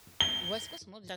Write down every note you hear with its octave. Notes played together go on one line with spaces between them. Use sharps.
G7